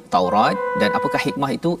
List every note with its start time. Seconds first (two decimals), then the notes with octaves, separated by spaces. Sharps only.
0.22 C5
0.54 B4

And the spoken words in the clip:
Taurat. Dan apakah hikmah itu?